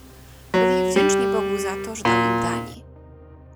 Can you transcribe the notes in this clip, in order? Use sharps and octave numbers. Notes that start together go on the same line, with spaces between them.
F#3
G3
A#2